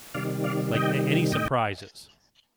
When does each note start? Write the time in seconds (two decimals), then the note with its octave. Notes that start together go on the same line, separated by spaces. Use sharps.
0.14 C3 D#3 G3 D5 F5
0.44 D5 F5
0.73 C3 D#3 G3 D#5 G5
1.32 A2 D#5 G5